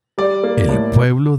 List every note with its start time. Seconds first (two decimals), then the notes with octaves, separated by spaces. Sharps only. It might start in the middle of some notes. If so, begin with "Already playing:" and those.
0.18 G3 D5
0.43 A#3
0.69 A2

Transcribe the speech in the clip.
el pueblo